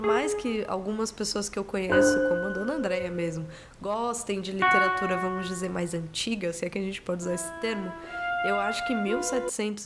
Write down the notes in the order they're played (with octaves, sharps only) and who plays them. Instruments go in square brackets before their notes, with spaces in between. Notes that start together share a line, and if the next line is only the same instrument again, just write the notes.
[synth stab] G#4
[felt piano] C5 F#6
[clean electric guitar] F#4
[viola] E4
F5
F4 B4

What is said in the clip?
mais que algumas pessoas que eu conheço, como a Dona Andréia mesmo, gostem de literatura, vamos dizer, mais antiga, se é que a gente pode usar esse termo, eu acho que 1700